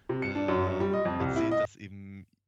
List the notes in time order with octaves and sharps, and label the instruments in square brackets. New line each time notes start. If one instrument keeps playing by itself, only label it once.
[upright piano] C3
C#7
D4
F#2
F#2
G3
D#5
F2
C2
E4
D#5